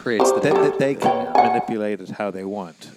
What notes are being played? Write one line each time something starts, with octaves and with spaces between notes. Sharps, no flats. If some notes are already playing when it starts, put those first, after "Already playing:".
G4 C5
G4 A4
B4 C#5 G5
F#5 G#5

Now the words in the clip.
Creates the that, that they can Yeah. manipulate it how they want.